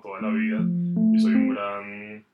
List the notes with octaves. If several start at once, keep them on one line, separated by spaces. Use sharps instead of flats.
A3
F3
A3
C4